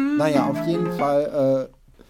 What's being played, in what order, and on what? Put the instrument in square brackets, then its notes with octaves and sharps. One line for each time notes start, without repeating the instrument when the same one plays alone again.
[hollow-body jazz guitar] E3 A3 D4 [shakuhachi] G#5
[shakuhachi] E5
G#4
[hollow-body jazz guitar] F3
B3 F5 F#5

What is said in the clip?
naja, auf jeden Fall äh,